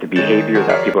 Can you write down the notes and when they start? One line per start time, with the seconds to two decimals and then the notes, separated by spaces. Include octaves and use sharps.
0.16 D#3 G#3 C#5 G6 A6 E7
0.54 F3 F#4 G#4 A#4 C5
0.69 C#5 D5 A#5 F6 B6 C7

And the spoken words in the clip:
the behavior that people